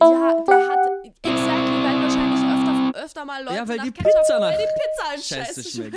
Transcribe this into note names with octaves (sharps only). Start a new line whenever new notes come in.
E4
G4 F#5
C4 E4
D#5